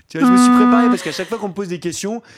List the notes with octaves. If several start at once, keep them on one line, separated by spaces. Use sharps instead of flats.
C#4
B3